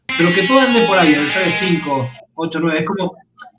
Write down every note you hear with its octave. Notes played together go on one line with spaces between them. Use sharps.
C4
C#4
C4
B3
G3
G#3
G#3